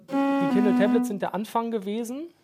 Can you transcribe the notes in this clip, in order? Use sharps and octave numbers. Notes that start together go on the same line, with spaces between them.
C#4
B3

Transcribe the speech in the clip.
die Kindle Tablets sind der Anfang gewesen.